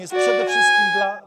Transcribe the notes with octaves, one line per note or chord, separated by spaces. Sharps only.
F#4 D5
G#5